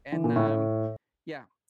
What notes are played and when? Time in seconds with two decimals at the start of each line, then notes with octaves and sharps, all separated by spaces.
0.12 E3
0.24 A#2
0.36 A2
0.48 A2